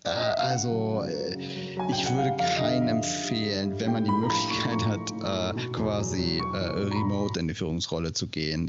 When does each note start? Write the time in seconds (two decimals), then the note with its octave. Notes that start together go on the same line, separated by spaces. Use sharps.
0.05 D5
0.17 D#5
0.27 E5
0.39 F5
0.50 C#3 F#5
0.71 F#3
0.93 F#2
1.14 F#3
1.34 C#3
1.55 F#3
1.77 F#3 G#5
1.92 G5
1.97 C#3
2.05 F#5
2.18 G3 F5
2.39 F2 F5
2.56 D#5
2.61 D3 E5
2.82 F2 E5
3.03 F2
3.24 G3
3.45 G3
3.66 G3
3.87 A2 G5
4.08 A2 B5
4.23 A#5
4.29 F3 B5
4.50 A2 C#6
4.71 F3 C#6
4.92 F3
5.13 A2
5.34 F3
5.55 B2
5.77 E2
5.97 F#3
6.19 F#3
6.39 F#3 C#6
6.61 E2
6.82 B2
6.91 A#5
6.96 B5
7.03 B2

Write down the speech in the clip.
Äh, also äh, ich würde keinen empfehlen, wenn man die Möglichkeit hat, quasi remote in die Führungsrolle zu gehen.